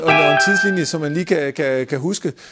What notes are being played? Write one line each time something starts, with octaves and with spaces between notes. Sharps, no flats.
G4 E5 G5 G#5
G6